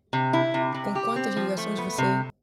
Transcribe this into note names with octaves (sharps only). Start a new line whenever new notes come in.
C3
E4
C3
C3
G4
C4
F3
A3
B3
C3